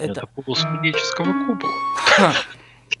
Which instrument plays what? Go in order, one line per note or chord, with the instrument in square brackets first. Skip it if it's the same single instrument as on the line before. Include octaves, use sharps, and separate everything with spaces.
[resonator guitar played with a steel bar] D#3 E3
A#4 C5
C#4
[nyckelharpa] C#6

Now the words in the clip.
это... это полусферического купола.